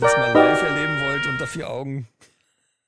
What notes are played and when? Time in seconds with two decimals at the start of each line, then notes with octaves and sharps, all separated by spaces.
0.02 A#4 D5 G5
0.35 D#4 F#4 G4 A#4 B4 D5 D#5